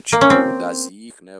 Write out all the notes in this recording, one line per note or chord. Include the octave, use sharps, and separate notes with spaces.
A#3
C#4
C4